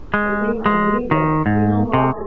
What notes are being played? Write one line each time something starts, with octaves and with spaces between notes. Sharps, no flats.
G#3
G#3
D#3
G#2
C3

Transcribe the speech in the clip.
Eu tenho uma amiga que não gosta